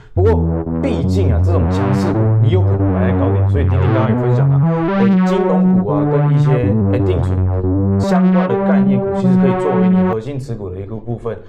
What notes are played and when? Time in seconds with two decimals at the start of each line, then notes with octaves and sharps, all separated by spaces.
0.16 F#2
0.28 E2
0.66 E2
1.04 F#2
1.31 E2
1.40 F#2
1.60 E2
1.68 F#2
1.78 G2
2.14 A2
2.52 G2
2.79 G2
2.90 F#2
3.26 G2
3.56 E2
3.64 F#2
3.88 A2
4.09 A2
4.14 B2
4.39 C#3
4.63 E3
4.88 G3
5.13 F#3
5.89 D3
6.63 G2
6.72 A2
6.81 G2
6.99 G2
7.07 F#2
7.16 E2
7.22 F#2
7.37 F#2
7.63 F#2
7.74 G2
8.04 G3
8.12 F#3
8.49 G3
8.86 G3
9.24 F#3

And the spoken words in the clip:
不过，毕竟啊，这种强势股你有可能买在高点，所以丁丁刚刚也分享了，哎，金融股啊，跟一些哎定存相关的概念股，其实可以作为你核心持股的一个部分。